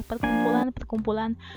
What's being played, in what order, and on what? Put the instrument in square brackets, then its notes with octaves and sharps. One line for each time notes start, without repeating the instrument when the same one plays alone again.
[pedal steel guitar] F3 A#3 D4 G#5